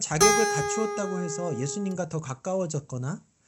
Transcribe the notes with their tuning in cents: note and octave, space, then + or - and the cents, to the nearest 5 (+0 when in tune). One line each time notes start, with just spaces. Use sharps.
G#4 -20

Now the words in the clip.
자격을 갖추었다고 해서 예수님과 더 가까워졌거나